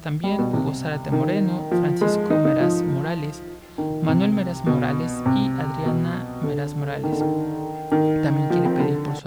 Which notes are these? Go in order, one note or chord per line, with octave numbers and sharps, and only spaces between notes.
G3
B2
C3
D#3
F3
G#3
D#4
D#4
F3
D#3
C3
B2
C3
B2
D3
D#3
D3
D#3
D#3
F3
C4
D3